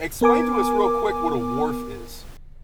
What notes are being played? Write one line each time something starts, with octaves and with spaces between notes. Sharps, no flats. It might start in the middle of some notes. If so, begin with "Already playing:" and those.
B3 A#4 G#5 D6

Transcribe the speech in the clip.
Explain to us real quick what a wharf is,